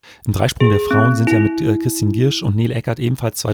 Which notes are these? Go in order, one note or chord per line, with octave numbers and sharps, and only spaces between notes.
G#4
C4
E4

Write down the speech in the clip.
Im Dreisprung der Frauen sind ja mit äh, Christine Giersch und Nele Eckert ebenfalls zwei